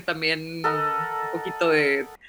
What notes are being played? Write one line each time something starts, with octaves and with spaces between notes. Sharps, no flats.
A4 A#4 D#5 F#5